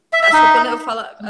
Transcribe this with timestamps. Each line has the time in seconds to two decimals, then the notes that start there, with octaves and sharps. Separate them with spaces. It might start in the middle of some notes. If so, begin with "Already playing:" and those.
0.13 E5
0.23 E5
0.33 D#4